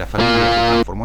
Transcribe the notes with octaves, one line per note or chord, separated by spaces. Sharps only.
A#3 F4